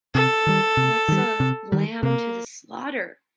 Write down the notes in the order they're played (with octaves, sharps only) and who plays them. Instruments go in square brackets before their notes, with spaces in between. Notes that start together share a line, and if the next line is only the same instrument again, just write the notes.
[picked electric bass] C3 [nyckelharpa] A4
[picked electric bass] D#3 G3
C3
D#3 G3
C3
D#3 G3
[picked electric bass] C3 [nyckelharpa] A#3